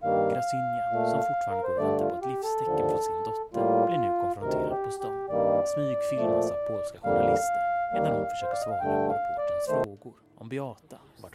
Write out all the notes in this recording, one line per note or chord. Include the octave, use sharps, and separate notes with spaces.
G2 D#3 G3 A#3 F5
A#2 A3
A#4
C5
G2 D3 A3 D5
F4
G4
A4
D#2 D3 F3
A2 G3 A#3 F4
D2 C3 D#3 A#4
G4
G4
G2 D#3 G3 A#3 D5
A#2 F3 A3
F2 D3 G3 A#3 F5
D#2 D#3 G3 A#3
C5
D5
D#5
F5
G2 D3 A3 G5
F5
D5
D#3 A3 C5